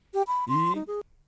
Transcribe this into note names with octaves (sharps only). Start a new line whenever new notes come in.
G4
B5
C6
D#4
G#4